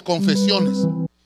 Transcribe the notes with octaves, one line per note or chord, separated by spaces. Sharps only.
G3
B4
B4
C4
E3